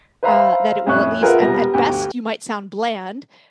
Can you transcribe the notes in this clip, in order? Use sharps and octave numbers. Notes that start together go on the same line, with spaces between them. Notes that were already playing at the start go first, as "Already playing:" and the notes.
B4 C5 E5 F5 A#5 B5
F2 A2 C#4 E5 C#6 F#6
F4 G#4 A#4 B4 E5 F#5
E1 C3 G3 B3 A#6
G1 D2 G4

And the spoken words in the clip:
uh, that it will at least at, at best you might sound bland.